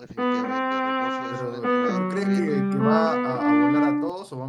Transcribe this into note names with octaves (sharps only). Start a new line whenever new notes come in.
B3
C4
B3
F#3
G3
G3
A3
B3
D4